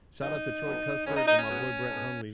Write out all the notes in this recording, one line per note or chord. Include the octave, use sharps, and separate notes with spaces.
E2 B2 F#3 D#4
A2 F#3 B3
E2 C#3 G#3 B3 C#4
D#4
D#4
C#4
G#2 F#3 B3
A2 G#3 B3